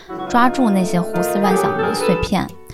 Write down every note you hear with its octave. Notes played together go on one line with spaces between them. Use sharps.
F#3 E4 F#4
F#4
D#4 F4
G2
A3
D#3 D#4 F4
G#4
F#3 G4 A4
A4
G2 G#4 A#4
A4 B4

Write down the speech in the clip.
抓住那些胡思乱想的碎片，